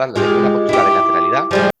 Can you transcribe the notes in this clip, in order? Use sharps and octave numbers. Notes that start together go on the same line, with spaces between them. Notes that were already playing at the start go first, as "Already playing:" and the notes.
G#3 F4 G4
E4 G4
F3 G3 G#3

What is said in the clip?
dándole una postura de lateralidad,